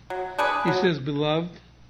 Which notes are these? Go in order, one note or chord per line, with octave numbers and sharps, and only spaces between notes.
F#3
D4 G#4 B4
F#3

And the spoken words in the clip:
He says, Beloved,